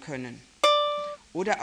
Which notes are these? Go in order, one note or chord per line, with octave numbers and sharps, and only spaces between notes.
D5